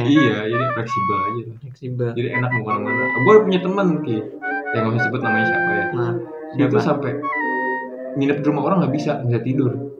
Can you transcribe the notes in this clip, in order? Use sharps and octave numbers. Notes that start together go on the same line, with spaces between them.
C#5
D5
E5
D5
C#6
B5
B5
C#6
B5
F#5
G5
F#5
E5
F#5
G5
C#6
B5
A#5